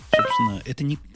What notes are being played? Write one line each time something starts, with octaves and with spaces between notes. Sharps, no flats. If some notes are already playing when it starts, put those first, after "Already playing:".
D#5
E6
C5
B5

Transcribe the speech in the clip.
Собственно, это не...